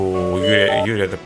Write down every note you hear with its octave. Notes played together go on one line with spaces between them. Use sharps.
D5 C#6
A4 D5 F#7
D#5 G5 A5 E6